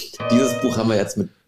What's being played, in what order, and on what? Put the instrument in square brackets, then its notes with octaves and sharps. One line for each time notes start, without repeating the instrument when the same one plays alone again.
[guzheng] A#2 B3 D5 [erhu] D#5